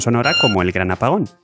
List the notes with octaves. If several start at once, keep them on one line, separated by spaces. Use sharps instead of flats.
F6